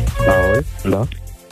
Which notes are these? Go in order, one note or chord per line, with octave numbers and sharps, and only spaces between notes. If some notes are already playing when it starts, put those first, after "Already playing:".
C#5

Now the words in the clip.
Ahoj, Standa.